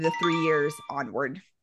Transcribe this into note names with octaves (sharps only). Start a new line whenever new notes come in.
A#5
B6
D6
D7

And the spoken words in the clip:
the three years onward